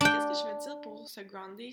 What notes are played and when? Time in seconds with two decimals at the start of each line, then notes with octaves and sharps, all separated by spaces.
0.01 D4 G5